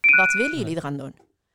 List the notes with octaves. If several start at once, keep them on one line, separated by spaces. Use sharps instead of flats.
F#6 D7 D#7